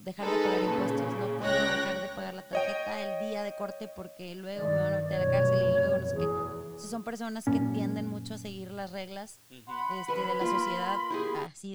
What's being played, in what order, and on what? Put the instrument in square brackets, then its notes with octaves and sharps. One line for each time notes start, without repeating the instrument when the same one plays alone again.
[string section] G#3 D#4 A4 B4
A#2 C#3
C#2 C#5 G5 F#6 A#6
[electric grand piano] C#5 D#5 G5
[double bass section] G2 D#3 [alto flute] D5
[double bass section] F1 F#2 B2 [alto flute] C#5
[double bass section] E2 [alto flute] G#4
[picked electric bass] F#2 A#2 C#4
[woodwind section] F#5 C6 [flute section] B5
[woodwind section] E3 F3 C#4 [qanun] B4 E5
[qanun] A#3 F4 [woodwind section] A#4 C6
[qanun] E4 G4 G#4